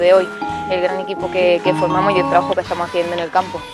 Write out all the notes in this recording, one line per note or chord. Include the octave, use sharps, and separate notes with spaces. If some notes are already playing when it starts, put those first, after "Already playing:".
Already playing: G#3
G#3 F6
D#4 G#5
G#3
G#4
F4
G#3
D#3 A#5
A#5
D#3 C#6
G#5
C#4 A#5